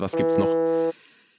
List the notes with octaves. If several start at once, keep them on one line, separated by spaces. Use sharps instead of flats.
E3